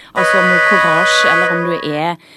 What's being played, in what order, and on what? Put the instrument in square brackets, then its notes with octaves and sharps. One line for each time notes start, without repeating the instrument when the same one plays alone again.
[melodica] B4 C#5 D#5 B5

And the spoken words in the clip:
altså mor Courage, eller om du er